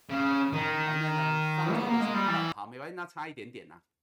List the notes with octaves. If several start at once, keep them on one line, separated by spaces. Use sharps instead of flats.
C#3
D#3
B3
A#3
G#3
G3
E3